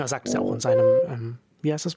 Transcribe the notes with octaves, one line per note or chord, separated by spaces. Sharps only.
G1
C5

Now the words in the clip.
Er sagt es ja auch in seinem ähm, wie heißt das?